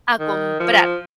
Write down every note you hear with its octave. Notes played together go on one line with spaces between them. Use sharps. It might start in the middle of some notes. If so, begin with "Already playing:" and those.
D#3
F3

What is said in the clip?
a comprar.